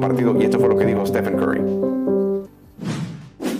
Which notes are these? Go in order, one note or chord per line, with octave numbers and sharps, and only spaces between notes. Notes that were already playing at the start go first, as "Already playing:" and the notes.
Already playing: C3
B3
G3
G2
G2
G2
C4
G3
C4
G3